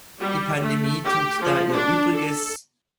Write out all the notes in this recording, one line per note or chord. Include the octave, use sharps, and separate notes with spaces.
G3
A3
G4
F3
D4
A4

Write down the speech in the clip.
Die Pandemie tut da ihr Übriges.